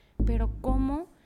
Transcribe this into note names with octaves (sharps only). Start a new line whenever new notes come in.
G#1
G1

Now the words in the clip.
pero cómo